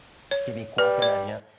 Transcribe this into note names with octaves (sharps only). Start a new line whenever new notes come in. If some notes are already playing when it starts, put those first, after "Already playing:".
C#5
G3 B4
D5